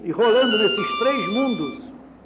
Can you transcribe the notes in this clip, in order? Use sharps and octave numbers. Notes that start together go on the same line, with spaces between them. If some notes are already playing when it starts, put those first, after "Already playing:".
F#6
F6
D6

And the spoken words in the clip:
e rolando nesses três mundos,